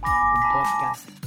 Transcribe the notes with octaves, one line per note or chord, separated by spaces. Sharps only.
G#5 B5 D6 A#6
A5 B5 B6